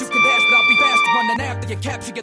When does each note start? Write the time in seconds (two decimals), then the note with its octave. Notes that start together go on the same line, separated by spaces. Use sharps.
0.12 D6
1.06 A#5